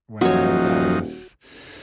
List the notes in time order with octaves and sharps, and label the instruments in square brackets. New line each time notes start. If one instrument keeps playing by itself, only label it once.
[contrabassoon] D#1 [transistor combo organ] F3 F#3 D#4 [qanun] F#4 C#5